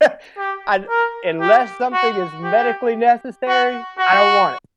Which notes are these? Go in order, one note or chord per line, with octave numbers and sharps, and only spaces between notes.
G4
A#4
G4
F#4
G4
F#4
F#4